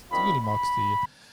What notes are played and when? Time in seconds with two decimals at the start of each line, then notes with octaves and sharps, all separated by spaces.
0.11 F#2 D#3 G3 C4 F4 B5
0.44 B5